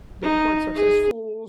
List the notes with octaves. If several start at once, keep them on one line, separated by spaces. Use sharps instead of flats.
D#4
G#4